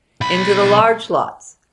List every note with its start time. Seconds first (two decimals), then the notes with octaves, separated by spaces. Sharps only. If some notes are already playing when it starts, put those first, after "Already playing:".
0.21 B1 B5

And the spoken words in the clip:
into the large lots,